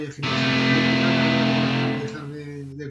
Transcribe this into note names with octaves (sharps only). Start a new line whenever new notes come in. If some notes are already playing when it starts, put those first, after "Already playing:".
C3 A3